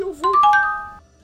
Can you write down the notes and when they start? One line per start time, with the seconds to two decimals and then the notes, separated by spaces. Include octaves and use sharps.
0.24 C6
0.33 D6
0.43 G#5
0.53 G6
0.63 D#6